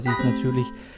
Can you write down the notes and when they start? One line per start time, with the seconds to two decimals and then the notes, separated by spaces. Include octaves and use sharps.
0.06 G4 B5 D#6 F#6 A#6 B6
0.19 A3 C4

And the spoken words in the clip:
sie es natürlich